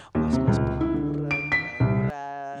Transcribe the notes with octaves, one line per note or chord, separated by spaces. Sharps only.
D#2
C3
C#2
E4
D3
D7
B6
C2